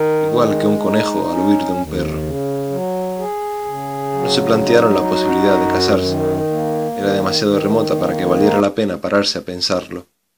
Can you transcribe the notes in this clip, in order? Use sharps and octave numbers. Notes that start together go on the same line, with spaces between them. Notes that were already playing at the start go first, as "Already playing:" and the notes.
Already playing: D#3 A#4
G#3
D#4
C#4
D#2
C#3
F#3
G#4
C#3
F#3
D#4
F#4
F#2
D#3
A#3
D#3
D#3
A#3
D#4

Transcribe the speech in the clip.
igual que un conejo al huir de un perro. No se plantearon la posibilidad de casarse. Era demasiado remota para que valiera la pena pararse a pensarlo.